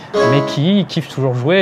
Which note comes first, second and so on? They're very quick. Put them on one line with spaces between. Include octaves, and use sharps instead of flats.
G#3 C#4 C#5 E4